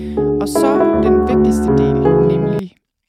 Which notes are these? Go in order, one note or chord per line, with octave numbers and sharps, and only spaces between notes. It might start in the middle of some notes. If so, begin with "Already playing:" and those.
Already playing: D2
D3 G#4
G#3 E4
F#4
E4
D2
F#4
D2
C#3
E3 G#4
G#3